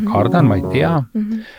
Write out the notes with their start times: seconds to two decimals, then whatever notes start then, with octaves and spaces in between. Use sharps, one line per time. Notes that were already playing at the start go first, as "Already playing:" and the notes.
0.16 F#3 C#4
0.39 C#3
0.64 F#2